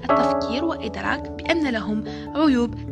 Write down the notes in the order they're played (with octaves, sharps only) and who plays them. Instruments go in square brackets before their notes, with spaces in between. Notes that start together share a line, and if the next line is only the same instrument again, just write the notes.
[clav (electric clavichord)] C#4 D4 G#4 C#5 E5